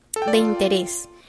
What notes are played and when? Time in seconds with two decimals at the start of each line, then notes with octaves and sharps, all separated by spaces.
0.16 A4
0.22 G5
0.28 D5
0.33 F4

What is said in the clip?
de interés.